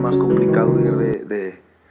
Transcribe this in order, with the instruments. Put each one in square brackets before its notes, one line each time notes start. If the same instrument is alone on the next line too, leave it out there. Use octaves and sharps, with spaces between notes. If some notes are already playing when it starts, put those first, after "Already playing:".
Already playing: [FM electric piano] C#3 [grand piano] F#3
[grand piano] F#3 [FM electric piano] C#4
[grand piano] E3 [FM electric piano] G#3
[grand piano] D#3 [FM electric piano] E3
[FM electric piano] C#3
C#4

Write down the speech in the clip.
más complicado ir de,